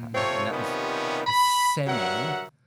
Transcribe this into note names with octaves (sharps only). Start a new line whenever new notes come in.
C3 C4 F4 A4 C#5
C3 D#3 F3 G3 B3 C#4
B5
G2 F#3 A#4 E5 F#5